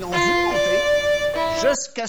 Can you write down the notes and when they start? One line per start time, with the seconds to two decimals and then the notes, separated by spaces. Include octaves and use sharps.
0.12 F4
0.53 D5
1.36 E4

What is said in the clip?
l'ont vu monter jusqu'à